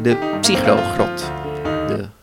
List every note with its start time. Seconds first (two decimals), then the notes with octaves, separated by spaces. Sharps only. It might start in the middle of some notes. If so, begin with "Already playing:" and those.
Already playing: D3 D#3
0.10 D#3 G4
0.22 D#4
0.33 G2
0.44 A#3
0.54 D3 C4
0.65 F4
0.77 F3 F4
0.98 F3 F4
1.21 D2
1.43 D3
1.65 D#2 D#4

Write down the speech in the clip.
de Psychro-grot. De